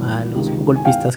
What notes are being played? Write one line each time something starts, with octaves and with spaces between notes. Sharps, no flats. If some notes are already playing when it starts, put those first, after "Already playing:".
Already playing: G#1 G2 E3
C#2 C3 D#3
G#5
F5 G5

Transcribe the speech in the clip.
a los golpistas